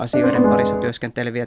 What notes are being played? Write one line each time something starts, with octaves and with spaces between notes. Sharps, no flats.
D4
C4
B3
G#3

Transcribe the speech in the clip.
asioiden parissa työskenteleviä